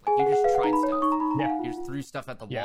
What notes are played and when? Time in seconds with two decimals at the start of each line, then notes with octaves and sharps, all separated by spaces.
0.07 G#4 G#5
0.19 F#5
0.26 G#4
0.32 F#5
0.44 B4 F5
0.55 F#5
0.64 D#4 A#5
0.73 B5
0.83 C#5
0.92 D#6
1.02 D#4 C#6
1.12 A#5
1.20 D#4 B5
1.31 A#5
1.39 D#4 G#5
1.45 F5
1.50 F#5
1.59 F4
1.77 F4